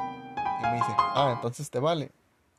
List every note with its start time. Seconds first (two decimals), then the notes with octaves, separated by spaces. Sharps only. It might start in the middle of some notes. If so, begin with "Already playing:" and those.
Already playing: C3 D#3 B3 G5 B5
0.37 G#5
0.45 G5 B5
0.64 F5 G#5
0.81 G#5 C6
0.98 C6 D#6
1.17 B5 D6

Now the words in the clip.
Y me dice, ah, entonces te vale.